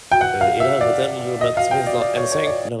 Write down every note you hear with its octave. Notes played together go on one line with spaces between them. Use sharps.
G5
F#5
F5
E5
D5
D#5
F5
G5
D5
D5
C#5
C#5
D5